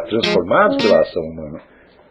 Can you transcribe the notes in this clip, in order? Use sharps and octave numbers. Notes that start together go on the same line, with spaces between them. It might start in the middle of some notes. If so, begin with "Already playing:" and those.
F3 G#3
C#4
A#3